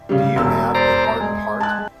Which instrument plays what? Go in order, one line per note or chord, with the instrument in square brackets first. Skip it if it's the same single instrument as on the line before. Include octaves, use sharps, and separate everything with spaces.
[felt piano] C#3 G3
E1 E6
[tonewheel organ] C5 D5 A#5
G#3
[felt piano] A5 F#6